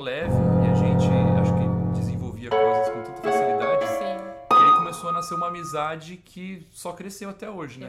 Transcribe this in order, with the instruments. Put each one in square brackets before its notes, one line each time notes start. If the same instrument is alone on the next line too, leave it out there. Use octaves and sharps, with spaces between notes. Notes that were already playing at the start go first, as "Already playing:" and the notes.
[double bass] F1 G#2
[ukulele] A4 C#5 F#5 B5
F4
E4 G#4 C#5 F#5
C#5
E4 C#5 D5 F5
[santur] D#6